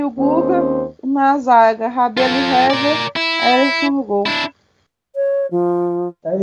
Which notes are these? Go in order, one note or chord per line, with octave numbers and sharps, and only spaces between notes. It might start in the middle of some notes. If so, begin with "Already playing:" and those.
D#2 C4 C#4 C5
F4 A4
A#4 D5
E4
D4 E4
C#5
F3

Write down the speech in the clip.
e o Guga na zaga, Rabelo e Hever, Everson no gol. É